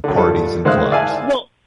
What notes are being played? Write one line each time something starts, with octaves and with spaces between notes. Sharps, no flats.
F#2 D3
G2 F3 A4
D#3 G#3 C5 E5 F5 F#6
D5 E5 F5 G#5 A5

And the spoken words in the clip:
parties and clubs. Well,